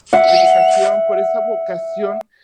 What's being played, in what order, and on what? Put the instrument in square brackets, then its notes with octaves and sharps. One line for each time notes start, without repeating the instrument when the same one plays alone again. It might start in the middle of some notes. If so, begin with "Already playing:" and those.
[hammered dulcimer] E5 F#5